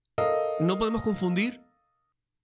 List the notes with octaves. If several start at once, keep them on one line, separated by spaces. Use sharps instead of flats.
A4 A#4 D#5 F5